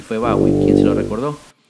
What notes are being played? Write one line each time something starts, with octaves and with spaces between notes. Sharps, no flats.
G1